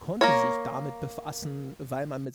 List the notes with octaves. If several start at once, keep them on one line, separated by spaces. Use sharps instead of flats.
A#3 A#4 C#5